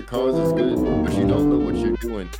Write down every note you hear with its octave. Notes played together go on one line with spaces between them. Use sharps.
C3
E3
G#1
B1
D#2
G2
D3
F1
A#2